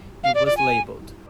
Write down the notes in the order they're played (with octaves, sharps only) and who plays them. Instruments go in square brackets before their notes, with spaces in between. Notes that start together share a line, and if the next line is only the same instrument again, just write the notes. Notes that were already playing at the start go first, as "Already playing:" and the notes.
[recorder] F5
D5
D5
G#5